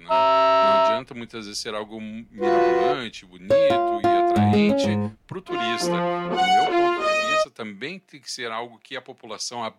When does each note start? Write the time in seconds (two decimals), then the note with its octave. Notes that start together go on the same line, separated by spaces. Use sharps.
0.11 E5 A#5
2.40 F4 F#4 B4
3.50 C#5
3.70 F4
4.04 F4
4.36 G#2
4.53 G#3
4.69 C#4
4.84 G#2
5.50 F4
5.87 F3
6.35 F#5
6.71 F4
7.03 D#5